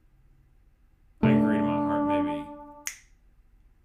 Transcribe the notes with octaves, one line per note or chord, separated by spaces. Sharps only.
C3 A3 D4